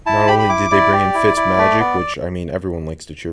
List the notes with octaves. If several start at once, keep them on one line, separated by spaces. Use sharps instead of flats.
E4 A5
G4 B5
B5
E4 D6
E4 D5
G4
E4
E4
A3
B3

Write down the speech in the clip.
Not only did they bring in Fitz Magic, which I mean everyone likes to cheer